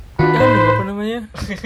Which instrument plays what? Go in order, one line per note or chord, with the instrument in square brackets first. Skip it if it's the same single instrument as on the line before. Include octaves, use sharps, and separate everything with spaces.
[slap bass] D#3 D4 [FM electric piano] F4 F#4 [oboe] B4
[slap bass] A2 [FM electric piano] D#4 [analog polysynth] C5